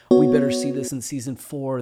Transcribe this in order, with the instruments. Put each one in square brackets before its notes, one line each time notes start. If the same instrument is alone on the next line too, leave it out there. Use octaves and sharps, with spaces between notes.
[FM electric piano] B3 F#4 C#5